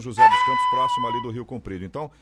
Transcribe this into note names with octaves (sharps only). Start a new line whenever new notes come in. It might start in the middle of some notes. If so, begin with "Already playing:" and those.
A5
B5